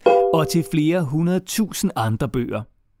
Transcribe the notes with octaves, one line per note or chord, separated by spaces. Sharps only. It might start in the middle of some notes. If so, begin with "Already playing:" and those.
G4 B4 F5